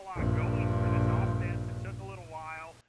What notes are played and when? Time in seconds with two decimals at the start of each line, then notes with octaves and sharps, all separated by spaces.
0.15 A#1 G2